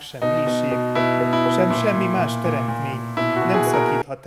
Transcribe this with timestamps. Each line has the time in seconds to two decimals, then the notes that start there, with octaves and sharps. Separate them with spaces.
0.22 B2 D#4
0.47 B2
0.71 B2
0.95 B2 E4
1.21 B2
1.33 E4
1.46 B2
1.70 A#2 E4
1.95 A#2
2.18 A#2
2.44 A#2
2.68 A#2
2.92 A#2
3.17 B2 E4
3.36 F#4
3.42 B2
3.54 G#4
3.66 B2
3.73 A#4